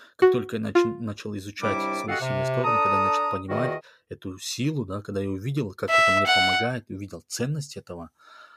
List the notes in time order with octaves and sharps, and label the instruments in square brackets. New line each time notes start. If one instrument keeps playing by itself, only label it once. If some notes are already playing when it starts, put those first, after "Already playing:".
[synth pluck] F#4
F4
[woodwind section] D#2 C3 G3 D4 E4 D6
F#4 G4 A4 D#5 F5 F#5
C3
D4 A4 A#5 D#6
E2 A#2 D#3 F#4 A#4 D#5
[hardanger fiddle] E5
F#5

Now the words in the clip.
как только я нач- начал изучать свои сильные стороны, когда я начал понимать эту силу, да, когда я увидел, как это мне помогает, увидел ценность этого,